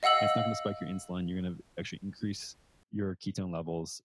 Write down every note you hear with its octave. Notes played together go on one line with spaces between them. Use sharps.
D#5 F5 F#5 E6 F#7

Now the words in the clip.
And it's not going to spike your insulin. You're going to actually increase your ketone levels.